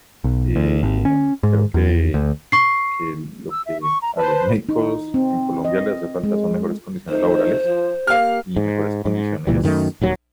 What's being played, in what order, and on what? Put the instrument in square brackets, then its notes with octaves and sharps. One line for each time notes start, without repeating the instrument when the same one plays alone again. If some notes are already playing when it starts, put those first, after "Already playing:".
[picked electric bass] B1
D2
G#1
C#4
G#2
E2
D2
[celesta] C#6 C7
[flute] E6
E5
C#6
A#5
[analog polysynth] B4 C5 [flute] A5
[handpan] D#4
C4
D#5
G#3
[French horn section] F2 A3 D#4 [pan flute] C5
[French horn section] F3
[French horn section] A#3 G4 [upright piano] F5 F6
[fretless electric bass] G#2
G#2
C#2 A#2 E3 G3
F#2 D#3 A3
D#1 D#2 F#3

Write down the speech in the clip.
Eh, creo que, que lo que a los médicos en Colombia les hace falta son mejores condiciones laborales y mejores condiciones